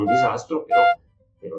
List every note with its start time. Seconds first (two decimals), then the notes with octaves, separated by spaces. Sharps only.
0.07 F5
0.71 F5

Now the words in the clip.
un disastro, però, però